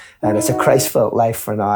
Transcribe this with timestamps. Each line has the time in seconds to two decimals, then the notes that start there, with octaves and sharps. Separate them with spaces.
0.22 D#4 E4
0.51 F#4